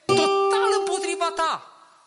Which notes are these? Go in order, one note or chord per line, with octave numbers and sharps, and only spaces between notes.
G4